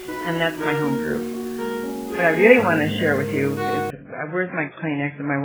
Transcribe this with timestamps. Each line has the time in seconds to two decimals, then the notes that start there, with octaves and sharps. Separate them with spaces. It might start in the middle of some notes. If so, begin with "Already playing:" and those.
Already playing: F#4
0.08 D#4 B4
0.33 D#4
0.58 D#4 A#4
0.83 A#3
1.08 F#4
1.33 F#4
1.58 G#3 A#4
1.83 C#4
2.08 F4 G#4
2.33 A#3
2.58 G#2
2.83 G#2
3.07 A#4
3.33 D#4
3.57 F#4 A#4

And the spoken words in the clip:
and that's my home group. What I really want to share with you is, uh, where's my Kleenex and my